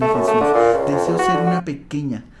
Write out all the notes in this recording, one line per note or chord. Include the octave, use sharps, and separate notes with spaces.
A3
F#2
A3
D3
A#2
C#2
F2
E2
F#4
D3
F#4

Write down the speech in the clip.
de Jesús. Deseo ser una pequeña,